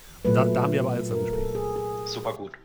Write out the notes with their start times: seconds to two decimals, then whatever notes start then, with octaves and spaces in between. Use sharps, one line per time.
0.25 A#2 F#3 A3 B4
1.11 A#4
1.33 A4
1.55 G#4
1.76 G#4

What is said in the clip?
Und da, da haben wir aber alle zusammen gespielt. Super gut.